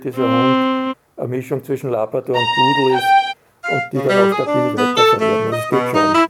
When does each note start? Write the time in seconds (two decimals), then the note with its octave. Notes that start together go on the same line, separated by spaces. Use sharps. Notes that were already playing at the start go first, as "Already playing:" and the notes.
0.17 C4
2.36 A#5
2.95 G5
3.63 F5
3.95 C#3
4.09 G3
4.32 G#4
4.46 D4
4.77 B3
4.96 A4
5.19 A3
5.51 D#5
5.70 B2
5.93 D#4
6.13 E4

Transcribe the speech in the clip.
dieser Hund eine Mischung zwischen Labrador und Pudel ist und die dann auch stabil weiter vererben. Also es geht schon,